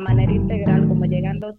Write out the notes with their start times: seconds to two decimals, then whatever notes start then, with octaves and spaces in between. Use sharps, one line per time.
0.08 F1 A#2 C#3
0.25 F#2 E3 G3
0.66 A1 D#3 F#3 A3